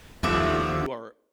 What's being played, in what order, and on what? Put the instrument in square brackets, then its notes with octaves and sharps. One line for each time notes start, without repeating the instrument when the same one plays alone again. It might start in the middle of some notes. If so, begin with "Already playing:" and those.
[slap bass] D#2 [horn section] D3 F3 A3 [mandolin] F#4 E5 D6